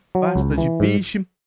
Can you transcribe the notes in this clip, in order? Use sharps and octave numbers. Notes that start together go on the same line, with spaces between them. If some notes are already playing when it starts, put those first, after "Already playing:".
F#3
C#2
E3
G#2